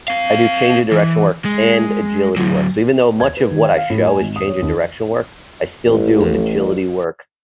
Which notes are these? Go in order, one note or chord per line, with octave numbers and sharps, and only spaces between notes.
C4 F5
E3
G#3
D2 F#3
G#6
B4
D#3
G5
F5
A2
G#5
G#1
D#6
C#5
D#2
A1